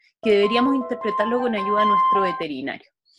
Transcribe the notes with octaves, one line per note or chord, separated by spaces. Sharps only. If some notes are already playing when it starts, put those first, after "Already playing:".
E5
C6
B4
E5
C6
A5
G5
C6
C6
C6
G5